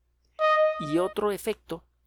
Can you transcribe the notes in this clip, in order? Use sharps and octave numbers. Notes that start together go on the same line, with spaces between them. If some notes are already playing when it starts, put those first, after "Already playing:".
D#5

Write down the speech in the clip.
Y otro efecto